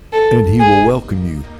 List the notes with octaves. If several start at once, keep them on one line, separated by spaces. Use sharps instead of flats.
A4
G#4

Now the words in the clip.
and He will welcome you